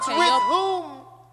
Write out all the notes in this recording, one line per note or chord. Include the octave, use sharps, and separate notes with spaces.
C6
E6
B5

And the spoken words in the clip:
que yo